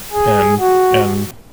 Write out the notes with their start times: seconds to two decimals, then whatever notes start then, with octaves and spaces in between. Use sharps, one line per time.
0.13 G#4
0.59 F#4